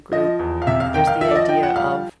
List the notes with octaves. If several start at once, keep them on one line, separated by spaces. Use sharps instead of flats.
F3 D#5
E2
F5
C3 E5
F5
D#3 G5
F5
F3 E5
D5
D#5
F3 G5
F#5
G3 F5